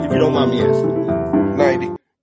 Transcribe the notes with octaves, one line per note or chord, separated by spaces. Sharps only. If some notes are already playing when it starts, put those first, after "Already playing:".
Already playing: E2 D4 D5
C3 C4 C5
C3 B3 B4
C3 A3 A4
E3
E4
E2
G2 E4
F3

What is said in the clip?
If you don't mind me asking. Ninety.